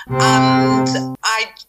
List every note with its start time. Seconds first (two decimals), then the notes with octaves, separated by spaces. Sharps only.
0.10 C3 C4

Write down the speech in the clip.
And I